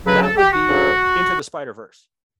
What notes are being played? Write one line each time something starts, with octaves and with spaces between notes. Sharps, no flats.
D2 C#3 F#3 B4
A4
G4
F#4
D2 C#3 F#3